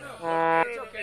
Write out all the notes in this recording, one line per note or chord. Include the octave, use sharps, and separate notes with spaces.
E3